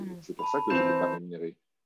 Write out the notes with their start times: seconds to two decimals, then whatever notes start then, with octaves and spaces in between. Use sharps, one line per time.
0.39 A5 B5
0.70 E3 C4 G6 E7